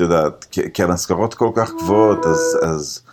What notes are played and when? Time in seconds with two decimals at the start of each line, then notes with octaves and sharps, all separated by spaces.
1.68 E4
2.20 B4